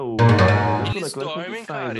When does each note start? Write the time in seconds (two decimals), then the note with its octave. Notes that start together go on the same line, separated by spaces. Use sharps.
0.19 A#2
0.29 G#2
0.39 F#2
0.48 G#2